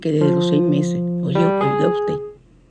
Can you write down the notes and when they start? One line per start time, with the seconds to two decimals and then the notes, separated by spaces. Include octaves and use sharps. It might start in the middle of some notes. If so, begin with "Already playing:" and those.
0.21 F3
1.35 G3
1.61 G#4